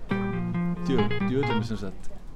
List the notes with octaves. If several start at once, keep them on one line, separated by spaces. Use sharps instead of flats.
A#2 G3 G4
F3
F3
F3
A#2 G#3 G#4
G#4
A#2 G3 G4
A#2 G#4
A#4